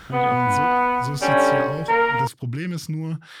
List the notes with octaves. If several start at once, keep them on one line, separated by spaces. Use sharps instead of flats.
B3
D3 G3 C#4
A#3 A#4